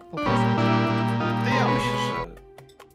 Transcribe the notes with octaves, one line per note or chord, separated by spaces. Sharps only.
D4
A#2 G3 B3 C#4
A#2 G3 D4 E4
A#2 G3
A#2 G3 D#4 F4
B2 G#3 A#4 C5
B4 C#5
B2 G#3